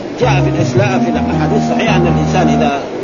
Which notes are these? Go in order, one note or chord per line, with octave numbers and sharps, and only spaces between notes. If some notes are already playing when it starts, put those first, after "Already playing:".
C#2
D#4
B2
B2
A#3
E2
D#3
A#3
B3
D#2
D#2
D#2
A#3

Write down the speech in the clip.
جاء في الأسلاء في الأحاديث الصحيحة أن الإنسان إذا